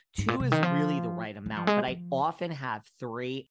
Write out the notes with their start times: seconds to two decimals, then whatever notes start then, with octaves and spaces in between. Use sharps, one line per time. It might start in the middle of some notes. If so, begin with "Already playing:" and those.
0.18 G#2
0.28 A#2
0.40 C3
0.52 D#3
0.63 F3
1.46 G#3
1.56 F3
1.67 G#3
1.88 F3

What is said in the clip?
Two is really the right amount, but I often have three.